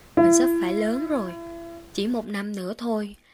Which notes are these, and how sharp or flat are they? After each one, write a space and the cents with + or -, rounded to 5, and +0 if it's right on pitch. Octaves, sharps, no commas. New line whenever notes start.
E4 +35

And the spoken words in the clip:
mình sắp phải lớn rồi. Chỉ một năm nữa thôi,